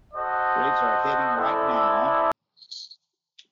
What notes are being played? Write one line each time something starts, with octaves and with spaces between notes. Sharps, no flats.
F#4 A4 C5 D#5
G#3 C4 E4 A4 D5